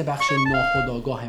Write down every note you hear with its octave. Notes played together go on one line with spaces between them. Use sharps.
C#6
C#5
C#6
A5
F5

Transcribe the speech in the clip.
بخش ناخودآگاه